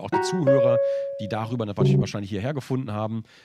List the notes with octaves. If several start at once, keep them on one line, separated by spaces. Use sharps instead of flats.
F#4 G4 A#5
C#5
C#3 F#3 G3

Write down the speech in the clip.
auch die Zuhörer, die darüber wahrscheinlich hierher gefunden haben.